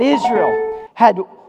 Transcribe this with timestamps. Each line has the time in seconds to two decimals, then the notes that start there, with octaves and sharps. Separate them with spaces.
0.13 A#5
0.24 F#5
0.36 A4